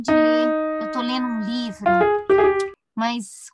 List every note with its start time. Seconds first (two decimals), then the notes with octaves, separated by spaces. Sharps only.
0.08 D#4
1.86 F4
2.01 G#4
2.30 G4
2.38 G#4
2.44 G4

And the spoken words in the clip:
de ler, eu estou lendo um livro, mas